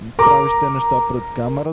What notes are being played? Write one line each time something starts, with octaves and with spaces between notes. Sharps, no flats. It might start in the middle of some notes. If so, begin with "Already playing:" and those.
A#4 A#5 D6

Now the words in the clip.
правиш те неща пред камера.